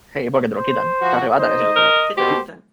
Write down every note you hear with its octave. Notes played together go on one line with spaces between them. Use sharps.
C5
F3 F#4
D#4 C5 D#5
A#4
B2 G4 C5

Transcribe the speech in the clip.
Sí, porque te lo quitan, te arrebatan Te lo- juego. es que te lo quitan.